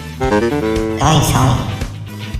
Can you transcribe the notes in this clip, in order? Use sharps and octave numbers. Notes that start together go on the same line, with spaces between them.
C3
G#2
A#2
D3
A2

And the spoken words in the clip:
第3位。